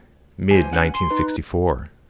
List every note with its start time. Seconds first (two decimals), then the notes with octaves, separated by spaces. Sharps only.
0.51 E3 C5 G#5
0.73 C#4 B4 F#5
0.94 C6
1.11 D#4 B4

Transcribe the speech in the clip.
mid 1964,